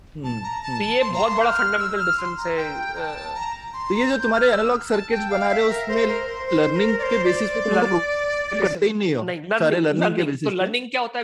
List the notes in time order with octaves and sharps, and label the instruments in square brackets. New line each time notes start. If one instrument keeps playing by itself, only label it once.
[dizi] A5
A#5
A5
A5
C6
A#5
C6
G6
F6
E6
F6
C6
A#5
G5
A#5
A5
A#5
C6
A#5
G6
F6
E6
A5
G5
F5
E5
A#4
C5
A#4
C5
C5
C5
A#4
D5
C5
D5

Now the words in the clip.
हम्म, हम्म, तो ये बहुत बड़ा फंडामेंटल डिफरेंस है तो ये जो तुम्हारे एनालॉग सर्किट्स बना रहे हो उसमें लर्निंग के बेसिस पे तुम Learn- लोग करते ही नहीं हो। नहीं सारे लर्निंग लर्निंग के बेसिस तो लर्निंग क्या होता है